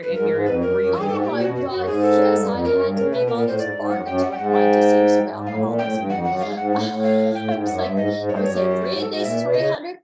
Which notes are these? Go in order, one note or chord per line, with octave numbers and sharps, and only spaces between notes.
B4
G2
G#2 A#4
G#2
F2 B4
F#2 A#4
F#2
G2
G#4
G#2 A4
A2
A#2 G4
B2 F#4
F#2 F#4
F#2 F#4
G#2 G#4
A4
G2
F2
F#2 A#4
G2
C#3 A#4
B2 B4
A#2 A#4
A#4
A2
C5
G#2 D5
G#2
F#2 F#5
F#2 G5
F#5
G5
G#2 F#5
G5
G#2
A2 F5
A#2
A2 G5
G2
F2 F#5
F#2 F#5
G#2 F5
G#2 F#5
A2 F#5
A2
F5
A2 G5
G#2
F#2 F#5
G2 E5
G#2 D#5
G#2
G2 C#5
C5
F#2 C#5
G4
G4
F#4
G#2 G4
A4
G#2 D#5
A#2 E5
B2
C#3 D#5